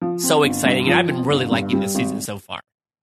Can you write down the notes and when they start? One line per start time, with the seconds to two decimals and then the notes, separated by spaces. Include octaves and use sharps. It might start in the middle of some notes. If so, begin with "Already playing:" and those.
0.01 F3
0.23 C4
0.44 G1
0.66 G2
0.87 F3
1.08 C4
1.30 G1
1.52 G2
1.73 G3
1.95 G#1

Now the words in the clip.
so exciting, and I've been really liking this season so far.